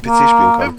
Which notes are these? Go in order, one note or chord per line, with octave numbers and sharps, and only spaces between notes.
A#3